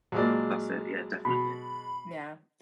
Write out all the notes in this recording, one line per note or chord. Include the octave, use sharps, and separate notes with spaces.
A#1 F#3 G#3 A#3 D5
B2 B5